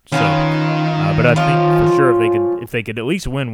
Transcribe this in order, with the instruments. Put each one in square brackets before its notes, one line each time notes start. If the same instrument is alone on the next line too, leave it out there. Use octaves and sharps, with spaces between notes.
[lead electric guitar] D#3 [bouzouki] C#4 F4 B4
[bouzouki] F3 C#4 F4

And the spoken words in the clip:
So, uh, but I think for sure if they could if they could at least win